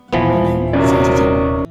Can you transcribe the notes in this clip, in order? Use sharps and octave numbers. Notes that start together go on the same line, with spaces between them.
D#1 E3 F3 B3
C3 D#3 F#3 C#4 D5